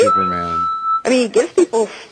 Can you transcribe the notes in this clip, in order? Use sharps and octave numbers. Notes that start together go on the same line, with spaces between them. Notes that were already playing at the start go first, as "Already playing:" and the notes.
E6